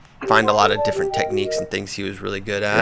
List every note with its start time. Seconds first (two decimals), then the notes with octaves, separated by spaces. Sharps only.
0.23 G4
0.42 C5 F#5 C6
0.59 A4
0.76 D5 A5
0.93 G4
1.11 A#4 D#5 G5
1.27 F#4
1.45 A#4 D#5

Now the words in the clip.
find a lot of different techniques and things he was really good at.